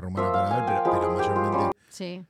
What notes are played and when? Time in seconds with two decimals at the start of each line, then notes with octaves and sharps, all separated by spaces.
0.17 F3 A#3 F4 E5
0.34 F5
0.51 G#5
0.67 G5
0.85 F3 G#3 E4 G5
1.02 G#4
1.19 G4
1.36 F4
1.52 G3 C#4 F4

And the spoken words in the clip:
rumana para ver, pero, pero mayormente Sí.